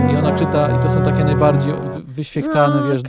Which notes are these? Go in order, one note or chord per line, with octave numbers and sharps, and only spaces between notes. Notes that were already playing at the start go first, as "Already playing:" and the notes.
Already playing: F#2 C#3 B3
F#3
E2 B2
F#2 C#3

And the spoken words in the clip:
No I ona tak. czyta, i to są takie najbardziej wyświechtane, no, wiesz, okay.